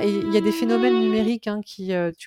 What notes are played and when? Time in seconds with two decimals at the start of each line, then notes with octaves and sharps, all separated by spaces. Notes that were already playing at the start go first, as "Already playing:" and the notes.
Already playing: E4
0.68 F#4